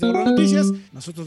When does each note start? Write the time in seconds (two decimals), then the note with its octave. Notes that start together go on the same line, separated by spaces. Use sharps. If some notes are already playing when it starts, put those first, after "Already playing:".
0.03 A#3
0.14 F#4
0.26 B3
0.38 G3